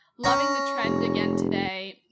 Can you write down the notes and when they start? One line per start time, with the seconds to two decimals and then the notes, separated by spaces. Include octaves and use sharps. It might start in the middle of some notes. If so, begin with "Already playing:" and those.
0.24 C#4 A#5
0.84 F1